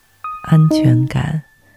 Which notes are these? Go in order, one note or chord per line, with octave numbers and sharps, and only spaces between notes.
D#6
D#4